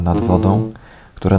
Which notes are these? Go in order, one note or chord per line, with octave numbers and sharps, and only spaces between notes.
G#2
A#2
A2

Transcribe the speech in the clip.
nad wodą, które